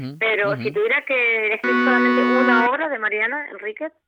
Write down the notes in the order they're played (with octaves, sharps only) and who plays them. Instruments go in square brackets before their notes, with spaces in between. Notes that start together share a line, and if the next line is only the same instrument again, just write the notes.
[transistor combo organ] B3 F#4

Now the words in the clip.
pero si tuviera que elegir solamente una obra de Mariana Enríquez,